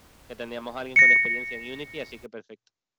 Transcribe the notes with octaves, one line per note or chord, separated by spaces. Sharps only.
A#6 C#7